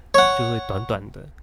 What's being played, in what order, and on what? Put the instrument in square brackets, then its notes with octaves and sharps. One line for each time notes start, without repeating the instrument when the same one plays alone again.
[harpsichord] C#5 F#5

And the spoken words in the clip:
就会短短的。